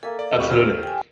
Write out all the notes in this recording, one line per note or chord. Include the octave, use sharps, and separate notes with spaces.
A#3 A4 E5 G#5
D5
G4 B4 C#6
E2 G4 C5 E6 F6
G5 G#5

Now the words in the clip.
Absolutely.